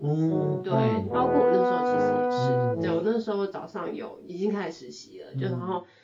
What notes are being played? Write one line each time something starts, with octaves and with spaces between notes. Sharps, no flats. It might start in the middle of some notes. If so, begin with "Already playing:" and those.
G#2 E3 F#3 F#4
A3 A4
E2 B2 B3 B4
G#2 D#3
A2 E3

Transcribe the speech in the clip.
嗯。对，嗯、包括我那时候其实也是。嗯、对，我那时候早上有已经开始实习了，嗯、就然后